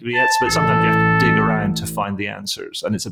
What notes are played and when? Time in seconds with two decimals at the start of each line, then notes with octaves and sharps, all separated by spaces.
0.15 A5
0.46 A1 A4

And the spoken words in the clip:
Yes, but sometimes you have to dig around to find the answers, and it's a